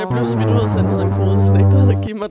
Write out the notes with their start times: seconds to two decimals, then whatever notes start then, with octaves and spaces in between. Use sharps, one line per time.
0.10 B2
0.23 A#2
0.36 A2
0.49 G#2
0.61 G#2
0.74 F#2
0.87 G2
0.99 G2
1.11 G2